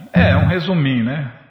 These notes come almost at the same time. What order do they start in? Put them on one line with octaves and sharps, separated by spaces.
F3 F2 G#2